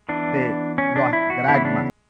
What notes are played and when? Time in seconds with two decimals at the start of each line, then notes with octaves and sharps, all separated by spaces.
0.09 E3 B3 D4
0.78 C#4
0.96 D4
1.13 E4
1.30 F#4
1.48 C#3 E3 B3 E4
1.65 D4